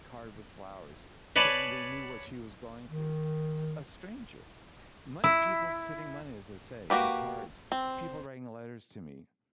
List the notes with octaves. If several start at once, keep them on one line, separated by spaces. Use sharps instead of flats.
B4 C#5 D5 G#5 A5 B5
D#3
E4
A#3 F#4 G4 B4
C4